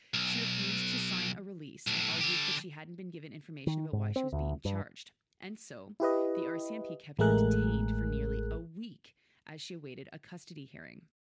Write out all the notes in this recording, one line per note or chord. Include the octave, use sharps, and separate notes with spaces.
B1
B1 A2
D3 G4
D#3
G#2
C4
D2
G2
E4 G4 B4 D#5
A1 G#3 A3 G#4 A#4 F#6